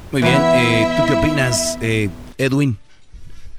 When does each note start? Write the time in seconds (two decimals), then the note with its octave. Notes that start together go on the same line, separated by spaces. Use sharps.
0.22 E3 B3 E4 E5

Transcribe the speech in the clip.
Muy bien, eh, ¿tú qué opinas, eh, Edwin?